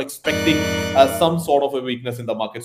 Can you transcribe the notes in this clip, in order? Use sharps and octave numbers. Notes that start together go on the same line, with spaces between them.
F2 G#2 D#4 A#4 D5 F#6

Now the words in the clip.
expecting uh, some sort of a weakness in the market.